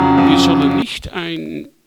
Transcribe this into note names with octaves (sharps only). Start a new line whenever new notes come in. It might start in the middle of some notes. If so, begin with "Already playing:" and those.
Already playing: F2 C#3 F#3
F2